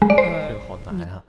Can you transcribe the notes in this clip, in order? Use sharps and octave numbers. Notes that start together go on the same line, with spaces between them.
G#3
D5
C5